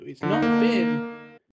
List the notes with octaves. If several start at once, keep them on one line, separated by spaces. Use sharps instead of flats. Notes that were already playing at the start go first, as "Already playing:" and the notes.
D3
D#4
A#3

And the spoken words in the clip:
It's not been